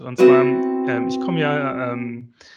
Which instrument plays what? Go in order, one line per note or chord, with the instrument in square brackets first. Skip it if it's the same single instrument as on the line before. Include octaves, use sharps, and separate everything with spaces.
[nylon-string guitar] B3 C4 E4 F#4 B4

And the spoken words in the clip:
Und zwar, ähm, ich komme ja ähm,